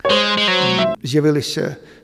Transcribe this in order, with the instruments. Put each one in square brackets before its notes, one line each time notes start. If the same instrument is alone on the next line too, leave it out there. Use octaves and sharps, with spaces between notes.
[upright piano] C#5
[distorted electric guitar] G#3 [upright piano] C5
[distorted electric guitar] G#3
F#3
[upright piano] E5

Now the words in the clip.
з'явилися